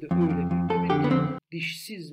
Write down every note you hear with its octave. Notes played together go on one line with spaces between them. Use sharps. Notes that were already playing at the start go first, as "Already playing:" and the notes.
F2
F2
F2
F2 A4
D3 G4
B3
F2 C4